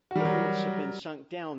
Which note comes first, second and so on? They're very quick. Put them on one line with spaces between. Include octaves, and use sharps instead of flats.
F#4 G3 A#4 F#3